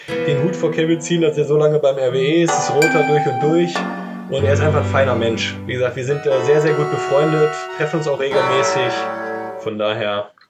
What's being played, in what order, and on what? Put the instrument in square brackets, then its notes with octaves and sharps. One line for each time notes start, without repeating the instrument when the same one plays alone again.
[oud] E3 F3 B3
[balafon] E3
[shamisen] B3 D4 [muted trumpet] G5
[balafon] C4 C#4 G#5 [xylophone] G6 D7
[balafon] F#3 C4 E4
[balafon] F#3 A#3 C#4 [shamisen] F4
[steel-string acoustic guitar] G2 [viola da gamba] B2 G3
[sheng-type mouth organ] D#5 F#5 E6
D#4 F#4 A4 E5 B5
F#4 E5 F6
F#5 A#5
[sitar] A2 F#3 G3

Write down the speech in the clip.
den Hut vor Kevin ziehen, dass er so lange beim RWE ist, ist Roter durch und durch. Und er ist einfach ein feiner Mensch. Wie gesagt, wir sind äh, sehr, sehr gut befreundet, treffen uns auch regelmäßig. Von daher,